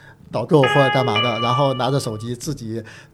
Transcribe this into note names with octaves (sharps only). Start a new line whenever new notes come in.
G#4
D5